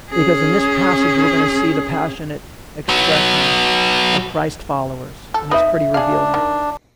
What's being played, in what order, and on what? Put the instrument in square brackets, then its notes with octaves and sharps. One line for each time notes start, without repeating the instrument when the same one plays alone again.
[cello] C#4 G#4
[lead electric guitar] F#3 B3
[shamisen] A4
[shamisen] C4 D#4 B4 [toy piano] E5 D#6
[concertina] D4 [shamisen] G#4 F5
[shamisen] D#3